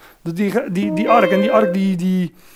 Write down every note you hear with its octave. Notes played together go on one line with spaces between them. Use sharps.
D#4
C5 C#5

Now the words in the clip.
Die, die, die ark. En die ark die, die,